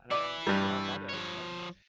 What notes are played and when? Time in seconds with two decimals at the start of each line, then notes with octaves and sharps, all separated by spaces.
0.11 E3 E4 D5
0.47 G2 G3
1.09 F3 C#5